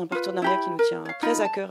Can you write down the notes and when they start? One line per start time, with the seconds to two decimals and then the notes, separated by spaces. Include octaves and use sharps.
0.12 F4 B4
0.42 E4 G4 B5
0.79 A#4
1.05 C#5 F5
1.23 D#4 F4 B5
1.45 A5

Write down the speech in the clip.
un partenariat qui nous tient très à cœur